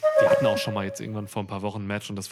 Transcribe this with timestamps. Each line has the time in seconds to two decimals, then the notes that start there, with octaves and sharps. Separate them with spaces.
0.03 D#5
0.16 C#5
0.29 C#5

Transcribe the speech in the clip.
Die hatten auch schon mal jetzt irgendwann vor ein paar Wochen ein Match und das